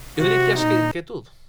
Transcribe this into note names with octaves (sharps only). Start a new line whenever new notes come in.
C3 F#4
A#2 D#4